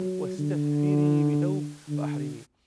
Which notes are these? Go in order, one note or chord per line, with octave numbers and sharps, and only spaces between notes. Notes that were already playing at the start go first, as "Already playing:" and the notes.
Already playing: F#3
D3
D3